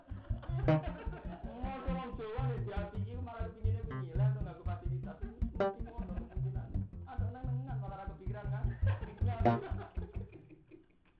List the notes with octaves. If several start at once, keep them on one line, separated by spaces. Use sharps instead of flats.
G2
A#2
C3
C3
D#3
F3
D#3
F3
A#3
G3
F3
D#3
C3
A#2
F2
G2
F2
F2
G2
D#3
C3
C3
D#3
G2
C3
G3
A#3
A#3
F3
G3
A#3
G3
G3
A#3
C3
A#2
F2
G2
F2
G2
C3
C3
D#3
D#3
A#2
C3
A#2
G2
F2
G2
G2
A#2
G2
F2
G2